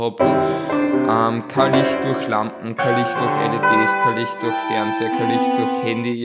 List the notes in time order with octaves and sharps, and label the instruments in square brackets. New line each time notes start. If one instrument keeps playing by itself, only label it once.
[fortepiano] C3 D#3 G3 C4 E4
D4 C5
C3
G3 C#4 E4
C#4 E4 F#4 C5 D5
[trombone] F3 [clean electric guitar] C#5 F#5 G5
[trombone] D3 [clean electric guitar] G4 C5
[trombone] G3 [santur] B4
[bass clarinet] E4 [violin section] G5 A5
[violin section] B3 [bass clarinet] C4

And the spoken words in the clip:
habt. Ähm, kein Licht durch Lampen, kein Licht durch LEDs, kein Licht durch Fernseher, kein Licht durch Handy,